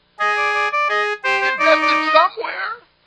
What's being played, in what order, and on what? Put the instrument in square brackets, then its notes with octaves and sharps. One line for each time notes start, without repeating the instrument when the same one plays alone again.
[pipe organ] G#4 [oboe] D#5
[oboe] D5
D5
D5
[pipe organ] G#4 [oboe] D#5
[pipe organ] G4 [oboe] C5
[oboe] C5
[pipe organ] D#4 [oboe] D5
[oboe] D5
D#5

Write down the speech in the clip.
invest it somewhere.